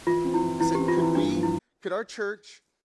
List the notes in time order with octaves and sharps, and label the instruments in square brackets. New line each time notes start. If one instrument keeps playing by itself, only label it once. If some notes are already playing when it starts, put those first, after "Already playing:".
[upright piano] E3 [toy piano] F4
[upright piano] C4
[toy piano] E4
[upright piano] E3
[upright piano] E3 [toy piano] E4
[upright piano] C4 [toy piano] G4
[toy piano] F4
[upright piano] E3
[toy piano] E4
[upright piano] G2 [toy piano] D4
[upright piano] F3
[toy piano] E4